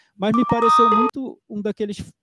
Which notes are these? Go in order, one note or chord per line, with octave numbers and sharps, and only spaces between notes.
D6
A#5
D#6
A4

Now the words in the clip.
Mas me pareceu muito um daqueles